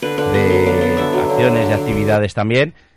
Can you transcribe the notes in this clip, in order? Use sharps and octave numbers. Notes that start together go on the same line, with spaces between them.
D3 B4
D3 B4
B3 B4
F#3
B3 D5
B3
D3 E5
F#3
D3
D3
D3
D3
D3